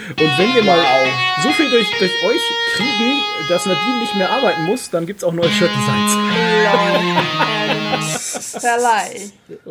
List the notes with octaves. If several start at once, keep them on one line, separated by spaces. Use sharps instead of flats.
F#4
F4
F4
G#4
F#4
G#4
A#4
G#4
G#3
F3
D#3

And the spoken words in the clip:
Und wenn wir mal Wow. so viel durch, durch euch kriegen, dass Nadine nicht mehr arbeiten muss, dann gibt's auch neue Shirt-Designs. Lol. Ja, genau. Verleih.